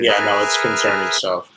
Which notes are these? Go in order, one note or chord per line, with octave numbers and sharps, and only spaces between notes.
G#4 A#4 B4 E5 G#5 F6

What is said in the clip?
Yeah, no, it's concerning it's stuff.